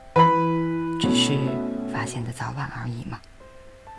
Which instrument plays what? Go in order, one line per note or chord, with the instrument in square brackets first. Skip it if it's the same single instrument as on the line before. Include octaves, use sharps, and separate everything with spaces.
[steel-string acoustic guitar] E3 [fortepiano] B4 B5
[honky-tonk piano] B2 [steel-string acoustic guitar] A3 C#4